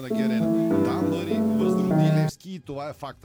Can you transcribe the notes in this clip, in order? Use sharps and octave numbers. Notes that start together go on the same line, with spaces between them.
A3
E3
G2
G2
A3
F#3
D#3